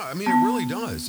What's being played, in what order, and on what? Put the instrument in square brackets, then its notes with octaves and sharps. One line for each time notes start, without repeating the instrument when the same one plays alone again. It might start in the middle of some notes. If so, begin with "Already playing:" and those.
[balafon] B3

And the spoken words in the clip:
I mean, it really does.